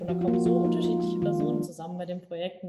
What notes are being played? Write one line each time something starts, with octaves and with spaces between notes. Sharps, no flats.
F3 F#4
F4
A#3
F#4
F3 F4
D#4
F4
G#3
D#3 F4
D4